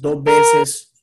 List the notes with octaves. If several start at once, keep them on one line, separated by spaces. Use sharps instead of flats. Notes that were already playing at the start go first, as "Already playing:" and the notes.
A#4